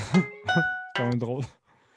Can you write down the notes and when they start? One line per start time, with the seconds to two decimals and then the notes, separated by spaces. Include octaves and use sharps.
0.14 G#4
0.49 F#5
0.95 G3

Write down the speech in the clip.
quand même drôle.